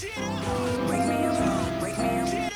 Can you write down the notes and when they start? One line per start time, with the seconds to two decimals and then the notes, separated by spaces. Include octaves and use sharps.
0.16 G2 E3 C4 C5
0.46 B3 B4
0.77 G2 E3 C4 C5
0.93 F4 F5
1.08 D#4 D#5
1.22 E4 E5
1.38 C2 C3 F3
1.99 C2 C3 F3 F4 F5